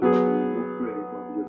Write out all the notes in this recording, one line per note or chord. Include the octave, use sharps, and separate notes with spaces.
F#3 B3 G#4